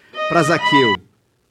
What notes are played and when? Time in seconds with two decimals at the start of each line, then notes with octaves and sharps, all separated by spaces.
0.15 D#5
0.61 B5